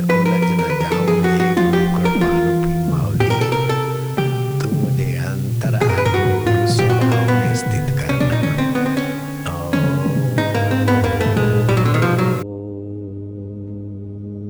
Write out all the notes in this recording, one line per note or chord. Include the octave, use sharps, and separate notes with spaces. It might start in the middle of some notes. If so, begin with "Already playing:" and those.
Already playing: F3
B4
A#4
A#4
E3 A#4
D3 B4
E3 A#4
F3 A4
G#4
F#4
F#4
F3 F4
G4
A#4
F3
E3 F4
C#3
G#2
A2
G4
A#2 A#4
B2 A4
C3 A#4
A4
C3 G4
B2
C#3
C#3
C3
A#2
A#2
A#2 G#4
F#2 A#4
G2 B4
F#2 A#4
G2 F#4
G2
G#2
A2 F4
A2
A#2 G4
F#4
C4
A#3
B3
A#2
G#2
D3
C3
C#3
D3
C3 C#4
B2 D4
A#2 D#4
D3 C#4
C4
B3
C4
C#4
D3 C#4
C3
C#3
C#3
C3
B2
G#2 D#4
A#3
C4
B3
F#2
F2 A#3
G2
A3
G2
A#2 G#3
G3
F#3
D3
D#3
B2 F3
F#3